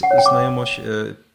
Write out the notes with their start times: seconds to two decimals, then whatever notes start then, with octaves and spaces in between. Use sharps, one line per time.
0.03 F#5
0.11 C#5
0.18 G5
0.26 D6